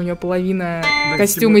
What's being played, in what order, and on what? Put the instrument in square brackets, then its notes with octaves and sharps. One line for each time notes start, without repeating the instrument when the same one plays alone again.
[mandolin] D4 [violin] C7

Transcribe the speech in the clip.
у нее половина Блин, костюма